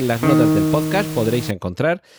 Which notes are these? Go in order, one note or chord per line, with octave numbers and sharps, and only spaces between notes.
D#3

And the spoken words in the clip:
en las notas del podcast podréis encontrar